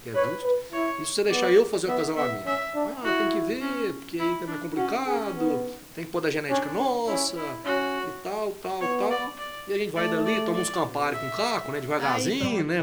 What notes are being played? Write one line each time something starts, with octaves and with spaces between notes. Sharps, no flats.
B4 C#5
B4
E4 C#5
B3 D5
B3 E5
B3 E5
C#4 E5
D4
E4 F#4
C#4
E4
D4
C#4 F#4
C#4 G#4
B3
C#4 D4
C#4
C#4 E4
E4
C#4 F#4
B3 C#5
D5
D5
A3 D5
D5
D5
E5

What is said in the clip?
que é justo. E se você deixar eu fazer o acasalamento? Ah, tem que ver, porque aí é mais complicado, tem que pôr da genética nossa, e tal, tal, tal. E a gente vai dali, toma uns campari com caco, né? Devagarzinho, né?